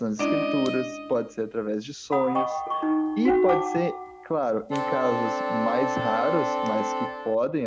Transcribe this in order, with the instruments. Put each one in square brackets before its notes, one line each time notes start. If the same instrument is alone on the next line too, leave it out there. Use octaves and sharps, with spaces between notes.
[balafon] G#3 C#4 E4 [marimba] D4 D5 [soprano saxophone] D#5
[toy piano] A4 F#5 B5 D#6
D#5 G5 C#6
A4 C#6
D#4
F#4 F#5 G5
F#5 A5 D6
[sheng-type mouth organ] C4 D4 A4